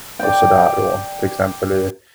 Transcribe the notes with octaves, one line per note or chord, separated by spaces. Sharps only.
D5 G5